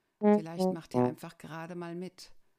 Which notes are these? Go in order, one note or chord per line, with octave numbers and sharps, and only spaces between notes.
G#3
F#3
B2